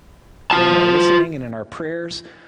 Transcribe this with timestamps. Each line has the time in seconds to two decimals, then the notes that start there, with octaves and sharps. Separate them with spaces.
0.51 F4 A5